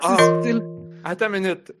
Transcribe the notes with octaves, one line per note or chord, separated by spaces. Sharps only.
E3 F4 A#4 D#5 C6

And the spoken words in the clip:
Ah, attends une minute.